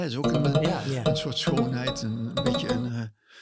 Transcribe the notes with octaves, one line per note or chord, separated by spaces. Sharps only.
A#2
B2
C#3
D#3
E3
D#3
E3
A#3
C#4
C#4
B3
C#4
B3